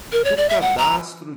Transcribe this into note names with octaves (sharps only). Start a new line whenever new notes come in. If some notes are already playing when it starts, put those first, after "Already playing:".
A#4
C#5
D5
E5
F#5
A#5